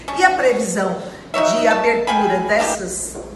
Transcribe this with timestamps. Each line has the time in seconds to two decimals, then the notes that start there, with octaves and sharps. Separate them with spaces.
0.08 C#4 D4
1.34 D#4 F#4 C#5 E5
1.71 A5
2.07 F5 G5 G#5 B5
2.59 E3 F#3 D4 G4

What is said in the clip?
E a previsão de abertura dessas